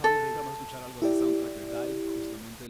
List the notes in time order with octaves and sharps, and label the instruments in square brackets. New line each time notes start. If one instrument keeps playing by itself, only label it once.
[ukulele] A4
[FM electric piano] E4 G4 D5